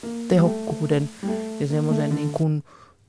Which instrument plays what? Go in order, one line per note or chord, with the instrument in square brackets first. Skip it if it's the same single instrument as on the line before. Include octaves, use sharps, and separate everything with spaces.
[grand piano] A#3
G3
A3
G3
A3
A#3
A3
D3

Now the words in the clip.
tehokkuuden ja semmoisen niin kuin